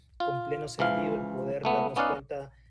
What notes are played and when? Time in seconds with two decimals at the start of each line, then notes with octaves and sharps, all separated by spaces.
0.20 F4
0.79 C#2 E3 F3 F5
1.63 C#2 A3 B3
1.96 B3 C#4 D#4 D5 F5 F#5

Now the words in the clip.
con, pleno sentido, el poder darnos cuenta